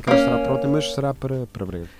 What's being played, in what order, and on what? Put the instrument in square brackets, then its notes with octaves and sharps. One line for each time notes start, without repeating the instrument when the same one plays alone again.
[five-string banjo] A#3 C#4